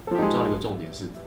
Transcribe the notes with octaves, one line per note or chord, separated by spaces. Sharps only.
F3 G#3 D#4 G4 A4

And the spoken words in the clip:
很重要的一个重点是，